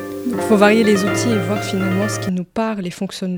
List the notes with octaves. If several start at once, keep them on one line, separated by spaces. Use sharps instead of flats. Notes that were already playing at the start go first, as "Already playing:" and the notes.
Already playing: G2 F3 C5 D5
G2 F3
D5
D#5
A2 G3 F5
G5
F5
A2 G3 F5
D#5
D5
D#5